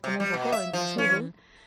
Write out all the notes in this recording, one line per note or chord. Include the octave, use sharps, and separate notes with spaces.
C3
G3
B2
E5
F3
C#4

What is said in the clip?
como un poco incluso el